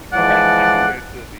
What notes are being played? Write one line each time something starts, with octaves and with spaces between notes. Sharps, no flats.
E3 F3 G#3 D5 F#5